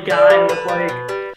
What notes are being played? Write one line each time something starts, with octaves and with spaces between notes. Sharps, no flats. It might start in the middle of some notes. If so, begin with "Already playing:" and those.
D3 D5
G3
D3 B4
G3
B2
G3